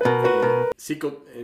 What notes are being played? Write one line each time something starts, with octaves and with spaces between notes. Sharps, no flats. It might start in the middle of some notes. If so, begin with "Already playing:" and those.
B4
B2 A#4
F#4 B4
B2 A#4